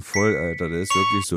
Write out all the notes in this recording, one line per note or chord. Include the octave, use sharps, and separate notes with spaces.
B6 C#7
C#6 C#7 F7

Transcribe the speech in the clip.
voll, Alter. Der ist wirklich so.